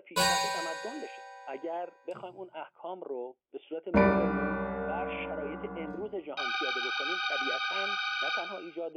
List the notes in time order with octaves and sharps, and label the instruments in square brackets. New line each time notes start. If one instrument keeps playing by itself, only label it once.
[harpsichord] B4 C#5 G5 G#5 A#5
[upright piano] C2 F#2 G3 D5 B5 D7
[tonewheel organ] G5 D#6 F#6